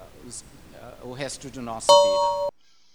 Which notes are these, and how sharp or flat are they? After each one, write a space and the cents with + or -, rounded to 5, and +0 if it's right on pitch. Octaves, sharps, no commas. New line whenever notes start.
D5 -35 A#5 +15 C#6 +0